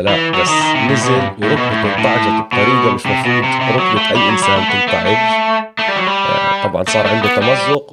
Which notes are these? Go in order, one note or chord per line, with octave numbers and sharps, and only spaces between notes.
E3
F#3
D#3
D#3
C3
A2
B2
G2
A2
B2
A2
G2
A2
B2
C3
B2
C3
C3
F#3
A3
G3
F#3
G3
A3
B3
A3
A3
A3
G3
F#3
G3
A3
A3
B3
G3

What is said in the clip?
لا بس نزل وركبته انطعجت بطريقة مش مفروض ركبة أي إنسان تنطعج. طبعا صار عنده تمزق